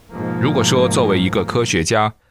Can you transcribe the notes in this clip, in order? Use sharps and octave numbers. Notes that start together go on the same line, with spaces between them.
G#2 B2 F3 A#3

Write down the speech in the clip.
如果说作为一个科学家，